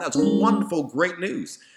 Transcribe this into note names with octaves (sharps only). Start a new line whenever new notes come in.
G3 G#3 C#4 A#4